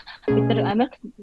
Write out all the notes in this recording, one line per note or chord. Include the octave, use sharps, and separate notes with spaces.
B2 A3 C#4 G#4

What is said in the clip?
бид нар Америк